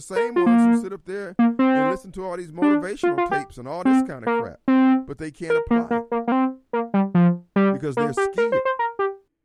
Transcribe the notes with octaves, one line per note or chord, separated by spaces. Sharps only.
A#4
F4
A#3
A#3
C4
D4
F4
F4
G4
C4
A#3
C4
A#4
A#3
A#3
A#3
A#3
C4
A#3
G3
F3
G3
A#3
G4
A#4
C5
C5
A#4
G4